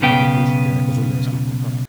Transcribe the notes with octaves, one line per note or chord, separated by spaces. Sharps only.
B1 C#3 B3 G5